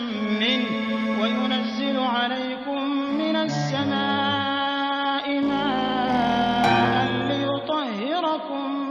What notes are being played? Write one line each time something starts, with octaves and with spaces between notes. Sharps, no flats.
A3 C#5
A3
D3
G#2
A1
E1
A#2 G5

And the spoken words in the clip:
منه وينزل عليكم من السماء ماء ليطهركم